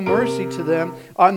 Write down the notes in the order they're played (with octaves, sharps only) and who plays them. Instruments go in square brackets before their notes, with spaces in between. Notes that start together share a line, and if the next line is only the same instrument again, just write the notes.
[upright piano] C3 A#4 D7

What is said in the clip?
mercy to them. On